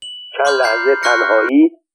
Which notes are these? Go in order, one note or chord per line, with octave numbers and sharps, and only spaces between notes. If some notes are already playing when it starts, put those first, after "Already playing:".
F#7
B5 C6 D6 F6 G6
A#5 G6 C7
C6 C#6 F6 F#6 A#6 C#7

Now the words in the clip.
چند لحظه تنهایی